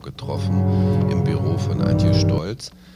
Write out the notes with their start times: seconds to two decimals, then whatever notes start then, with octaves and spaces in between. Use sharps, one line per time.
0.18 G2 A#2 C#3 F#3
1.75 B1 G2 A#2 D#3 E3 G3